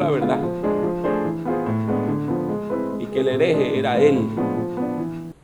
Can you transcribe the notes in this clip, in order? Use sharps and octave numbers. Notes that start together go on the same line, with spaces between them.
D3
G#3 B3 F4
F3
G#3 D4 G#4
F3
A3 D4 G#4 C5
E3
B3 F4 G#4 C5
A2
G#3 B3 D4
D3
F3 B3
G#3
C4 E4 B4
G#3
C4 G#4
C3
G#3 D4 G#4
A2
F3 G#3 C4 F4
A2
F3 G#3 B3 D4
F3
B3 D4
E3